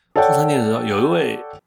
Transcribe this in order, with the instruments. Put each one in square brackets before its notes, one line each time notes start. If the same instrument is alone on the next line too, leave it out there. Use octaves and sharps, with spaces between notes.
[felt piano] A4 C#5 D5 F#5 G5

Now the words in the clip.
后山电磁炮有一位